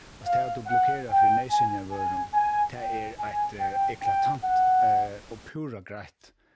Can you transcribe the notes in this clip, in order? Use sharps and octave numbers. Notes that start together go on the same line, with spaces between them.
F5
F#5
G5
G#5
G#5
G#5
G5
G#5
G5
G5
F#5